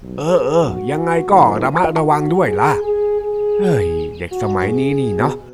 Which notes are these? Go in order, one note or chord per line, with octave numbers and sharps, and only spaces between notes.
G#4
F#4
F4
F4
F#4
G#4
G#4
G#4
F#4
G#4